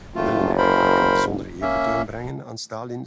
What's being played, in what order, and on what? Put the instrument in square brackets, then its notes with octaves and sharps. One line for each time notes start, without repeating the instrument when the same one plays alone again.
[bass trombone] F#1 [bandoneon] A2 A3 F4
[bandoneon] A#4 C5 B5
A#3 C#4 E5